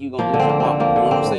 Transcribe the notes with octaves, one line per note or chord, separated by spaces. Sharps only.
F3 A#3
D3
C4
A#3
D3 C4
F3 A#3
D3
A#3 C4